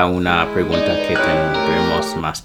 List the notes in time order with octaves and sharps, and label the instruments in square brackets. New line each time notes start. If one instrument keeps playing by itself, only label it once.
[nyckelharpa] G#3 E4
[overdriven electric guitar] D#4 [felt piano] D5
[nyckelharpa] C4 E4 [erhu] G4 [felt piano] C#5 F#6
[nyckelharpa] A3 [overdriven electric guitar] A#4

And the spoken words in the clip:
a una pregunta que tendremos más